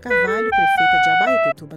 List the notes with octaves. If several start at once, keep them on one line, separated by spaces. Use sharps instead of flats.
B4
A4
G5
F#5
E5